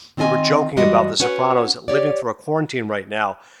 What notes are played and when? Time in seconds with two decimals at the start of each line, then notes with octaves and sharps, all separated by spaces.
0.17 D#3 C4 F4 D#5 G#5
0.76 F#2 E3 G3 G#3 F#4 D#5
1.20 C#4 F#4 B4 F#5
1.88 G4 C#5 D5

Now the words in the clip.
we were joking about The Sopranos living through a quarantine right now.